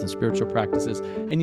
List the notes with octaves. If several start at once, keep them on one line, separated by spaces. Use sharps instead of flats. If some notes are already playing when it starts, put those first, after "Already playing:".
Already playing: G3 D4 A4
G3
D4 A4
A3